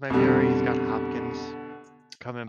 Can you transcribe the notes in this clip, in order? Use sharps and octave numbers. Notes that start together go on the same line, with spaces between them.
F2 B2 D3 G3